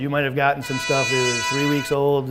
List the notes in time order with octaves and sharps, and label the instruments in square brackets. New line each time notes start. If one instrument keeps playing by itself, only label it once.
[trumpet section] E4 B4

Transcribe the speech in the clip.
You might have gotten some stuff that was three weeks old.